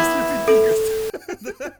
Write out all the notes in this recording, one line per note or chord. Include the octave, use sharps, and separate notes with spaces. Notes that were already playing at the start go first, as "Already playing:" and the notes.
Already playing: E3 B3 E4
A4